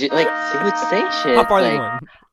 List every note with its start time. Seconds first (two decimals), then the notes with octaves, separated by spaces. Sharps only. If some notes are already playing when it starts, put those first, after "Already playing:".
0.10 A#3 D#4 D#5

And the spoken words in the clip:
she, like she would say shit. How far like, are they going?